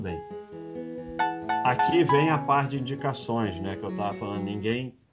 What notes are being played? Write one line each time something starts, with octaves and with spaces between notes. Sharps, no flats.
G#4
G#3
E3
B3
E3
G#3 F#5 A5
A2
F#5 A5
G#3
F#5 A5
C#4
B2 G#5 B5
C#4
C#4
B2
G#4
G#3
E3
G#3
F#3
F#4
F#3